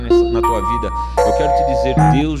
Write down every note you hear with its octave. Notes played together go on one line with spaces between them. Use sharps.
F4
A#5 D6
B4 C#5 F5 A5
D#3 F#5 G#5